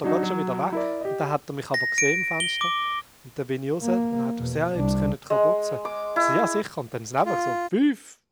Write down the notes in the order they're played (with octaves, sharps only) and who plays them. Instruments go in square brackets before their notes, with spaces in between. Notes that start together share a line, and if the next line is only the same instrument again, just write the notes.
[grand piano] F#3 D4 D#4 F#4
F#3
E4 A#4 D5
G4 D#5
[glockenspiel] A#6
D7
G7
D6
[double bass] A#3
E2 B2
C2 D4
[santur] G#3
D6
E4
[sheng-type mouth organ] F4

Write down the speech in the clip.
er gerade schon wieder weg. Und dann hat er mich aber gesehen im Fenster. Und dann bin ich raus und dann hat er gesagt, ja, ob sie können putzen Ich so, ja, sicher. Und dann sind einfach so fünf,